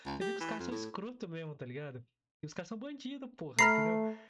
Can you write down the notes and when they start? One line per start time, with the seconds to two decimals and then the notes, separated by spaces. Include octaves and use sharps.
0.06 C#2
0.21 G4
0.40 E3
0.59 F2
0.71 A2
3.59 A3 A#5 B5 F6 C7